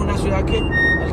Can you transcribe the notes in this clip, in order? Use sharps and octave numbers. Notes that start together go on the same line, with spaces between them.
F7
A#6